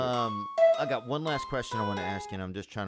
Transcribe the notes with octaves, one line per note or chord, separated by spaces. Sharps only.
C#6
E5
D#6
C6
B4
G#4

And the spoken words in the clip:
um, I got one last question I want to ask you, and I'm just trying